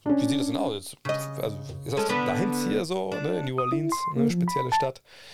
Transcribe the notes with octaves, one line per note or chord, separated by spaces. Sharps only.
C#4 D4
C#3 D#5
G#3 C#4 A4
D3 B3 B4
D4
D#6
E4
C6
A#3
F3
B5
A5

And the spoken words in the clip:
wie sieht das denn aus? Also ist das dein Ziel so, ne, in New Orleans, eine spezielle Stadt?